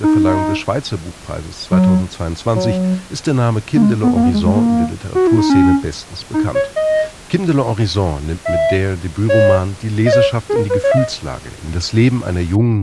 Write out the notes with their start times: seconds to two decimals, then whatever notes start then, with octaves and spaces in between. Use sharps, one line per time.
0.04 D#4
1.71 F#3
2.55 F#3
3.76 A#3
3.82 G#3
4.03 B3
4.16 A#3
4.23 B3
4.34 G#3
4.45 G#3
4.55 A#3
5.15 F#4
5.27 E4
5.38 D#4
5.50 C#4
6.34 D#4
6.55 C#5
6.76 D#5
8.45 E5
9.29 C#5
10.06 D#5
10.13 C#5
10.49 G#4
10.56 A#4
10.70 B4
10.84 C#5
10.92 E5
10.97 D#5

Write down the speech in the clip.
der Verleihung des Schweizer Buchpreises 2022 ist der Name Kim de l'Horizon in der Literaturszene bestens bekannt. Kim de l'Horizon nimmt mit der Debütroman die Leserschaft in die Gefühlslage, in das Leben einer jungen